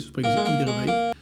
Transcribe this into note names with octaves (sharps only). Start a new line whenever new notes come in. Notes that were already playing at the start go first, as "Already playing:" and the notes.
A#3
G#3
A#3
G#3
A#3